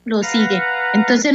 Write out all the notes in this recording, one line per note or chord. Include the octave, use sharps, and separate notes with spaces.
B4 F5 F#5 A#5